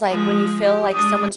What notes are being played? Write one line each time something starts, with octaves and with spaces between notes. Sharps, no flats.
F3 G#3
G4
G#3 D4 D#6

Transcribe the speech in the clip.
like when you feel like someone's